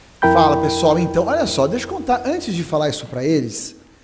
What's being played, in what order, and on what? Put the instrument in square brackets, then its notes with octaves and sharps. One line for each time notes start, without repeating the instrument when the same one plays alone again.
[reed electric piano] F2 E4 A#4 G5 B5 G6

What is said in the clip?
Fala, pessoal. Então, olha só, deixa eu contar, antes de falar isso para eles,